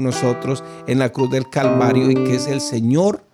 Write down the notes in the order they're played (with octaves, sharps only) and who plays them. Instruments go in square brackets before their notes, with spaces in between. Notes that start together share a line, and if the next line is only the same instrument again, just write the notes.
[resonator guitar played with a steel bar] E3 G4
A#5
[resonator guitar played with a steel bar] E2 A2 D#5 [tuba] C3
[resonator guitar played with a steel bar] D4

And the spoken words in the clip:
nosotros en la cruz del Calvario y que es el Señor